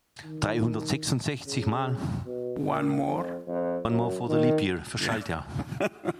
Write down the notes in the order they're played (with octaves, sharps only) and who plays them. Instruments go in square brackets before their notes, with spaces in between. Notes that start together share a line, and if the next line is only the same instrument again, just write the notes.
[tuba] D#3
C#3
B2
A#2
F2
F2
F#2
D#3